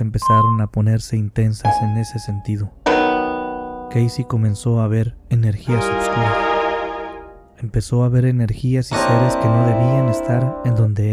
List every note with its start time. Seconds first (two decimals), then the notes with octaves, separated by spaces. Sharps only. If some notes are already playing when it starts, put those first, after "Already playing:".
0.22 C6
1.65 G#5
2.86 D#3 F#3 B3
5.68 G3 E4 F4 A#4 D#5 G#5
8.92 D#2 C4 D4 E4 A#4 C#5 D#5